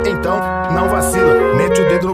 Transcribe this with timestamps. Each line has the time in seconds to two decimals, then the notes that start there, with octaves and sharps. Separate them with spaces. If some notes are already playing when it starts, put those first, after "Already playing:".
Already playing: D#2 A#4
0.25 F#3 F#4
0.69 D#2
1.11 D#2 F#4 A#4
1.39 G#4 C5
1.53 F#3
1.68 A#4 C#5
1.86 C5